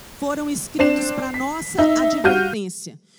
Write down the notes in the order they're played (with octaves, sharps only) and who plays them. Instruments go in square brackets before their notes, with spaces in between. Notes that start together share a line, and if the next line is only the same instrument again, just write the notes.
[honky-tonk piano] C4 D4 C7 E7
B6
D#4 E5
G3 F#4 F5 F6 G6 D#7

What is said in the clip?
foram escritos para nossa advertência,